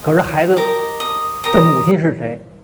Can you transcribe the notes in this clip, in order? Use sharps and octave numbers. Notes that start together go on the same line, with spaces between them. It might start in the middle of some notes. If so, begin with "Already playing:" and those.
Already playing: G#4 C5 D#5
G4 A#4 D#5 D6
D#6
G4 A#4 D#5 D#6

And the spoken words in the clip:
可是孩子的母亲是谁，